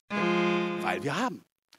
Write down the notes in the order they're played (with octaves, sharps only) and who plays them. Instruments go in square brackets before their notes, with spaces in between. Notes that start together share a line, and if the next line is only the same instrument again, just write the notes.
[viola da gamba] F3 G#3